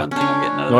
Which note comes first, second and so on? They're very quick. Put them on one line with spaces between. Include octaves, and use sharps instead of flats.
C#4 D4 C#5